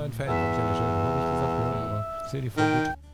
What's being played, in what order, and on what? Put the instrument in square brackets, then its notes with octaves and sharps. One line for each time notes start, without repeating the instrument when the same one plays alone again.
[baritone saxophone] E2 [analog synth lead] E5
[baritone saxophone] D#3 [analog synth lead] G5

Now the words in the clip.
ein Fan, habe ich an der Stelle schon häufig gesagt, ne? Mhm. Aber sehe die voll gut.